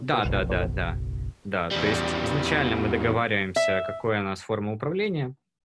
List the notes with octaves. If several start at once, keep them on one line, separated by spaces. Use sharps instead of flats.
F#1 B1
E2 G3
E5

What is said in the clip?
Да, да, да, да. Да, то есть изначально мы договариваемся, какая у нас форма управления.